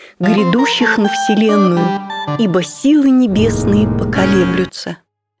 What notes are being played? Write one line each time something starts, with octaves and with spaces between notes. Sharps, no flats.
F3
C4
A#4
A3
G5
D4
G3
A5
D3
F1 D#2 A2 G#3 A#3
F#2 C#3 C#4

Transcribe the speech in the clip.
грядущих на Вселенную, ибо силы небесные поколеблются.